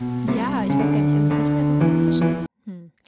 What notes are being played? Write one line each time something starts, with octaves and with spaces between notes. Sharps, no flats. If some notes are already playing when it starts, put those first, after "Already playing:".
Already playing: B2
C2 C3
C#3
D2 D3
D2 D3
E2 E3
E3